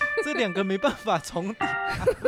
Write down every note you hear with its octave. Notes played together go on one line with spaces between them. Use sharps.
D5
G4 F5 A#5 F6